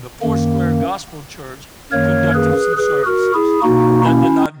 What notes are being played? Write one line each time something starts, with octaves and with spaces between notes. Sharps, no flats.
F#2 D#3 A#3
F#2 D#3 A#3 A#4 C#5
G#4 B4
G#4 B4
F#4 A#4
E4 G#4
B2 A#3 D#4 F#4
C#4 E4